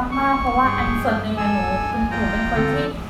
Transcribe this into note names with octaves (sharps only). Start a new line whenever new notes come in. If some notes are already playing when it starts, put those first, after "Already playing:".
C#6
G2 G#4 G5
A4 G#5 E6
F4 G5 A#5
D2 D3 C4 A4